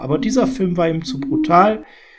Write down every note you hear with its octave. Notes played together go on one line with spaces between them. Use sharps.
C#4
A#3
C4
C4
C#4
D#4